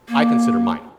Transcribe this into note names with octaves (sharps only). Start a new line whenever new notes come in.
A#3